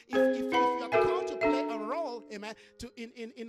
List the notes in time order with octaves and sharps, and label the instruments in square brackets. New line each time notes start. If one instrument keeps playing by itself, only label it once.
[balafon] C4 G#4 C5
E4 B4 F#5 B5
F#4 A4 A#4 E5 G#5
D4 A4 E5